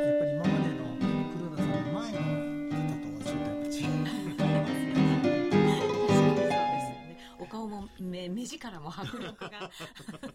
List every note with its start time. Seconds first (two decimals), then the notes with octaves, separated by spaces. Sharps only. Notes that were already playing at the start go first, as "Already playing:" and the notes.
Already playing: D4
0.44 F2 D#3 G3 B3 C4 D#4
1.01 F2 D#3 G3 B3
1.57 F2 D#3 G3 B3 D4
1.74 D#4
1.85 D4
2.13 D#2 D#3 B3 D4
2.70 D#2 D#3 B3
3.21 C4
3.26 D#2 D#3 B3 D4
3.82 D#2 D#3 B3
4.38 D#2 D#3 G3 B3 D4
4.67 C4 D#4
4.95 D#2 D#3 G3 B3 C4 D#4
5.24 D4 F4
5.51 D#2 D#3 G3 B3 F4 G#4
5.81 G#4 C5
5.89 B4
5.93 G#4 C5
6.08 D#2 D#3 G3 B3 G4 B4
6.22 G#4 C5
6.36 B4 D5
6.50 F5 G#5